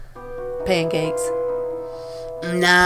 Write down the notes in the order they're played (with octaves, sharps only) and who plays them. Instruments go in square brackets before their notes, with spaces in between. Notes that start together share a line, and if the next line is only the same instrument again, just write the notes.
[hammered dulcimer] B3 G4
F#4
E3 D#4
E4
E3 F4
E4
B3 D#4
E4
E3
B3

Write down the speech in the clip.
Pancakes, no.